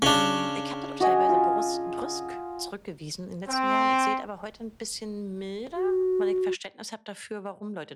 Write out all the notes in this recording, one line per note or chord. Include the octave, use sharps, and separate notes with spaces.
C#3 D4
F#4 D#5 G#5
F4
C4
F#4